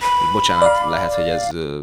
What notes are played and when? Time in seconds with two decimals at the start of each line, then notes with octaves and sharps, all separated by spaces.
0.02 B5
0.62 D5 F5